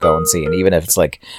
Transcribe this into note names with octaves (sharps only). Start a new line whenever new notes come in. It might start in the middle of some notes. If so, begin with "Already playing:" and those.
A#4 D#6
A#4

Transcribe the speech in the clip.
going seeing, even if it's like